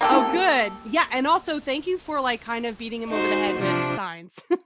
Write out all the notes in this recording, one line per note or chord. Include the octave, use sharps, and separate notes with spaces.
A#3 G4 A4
D#4 F#4 C5
C3 F3 D4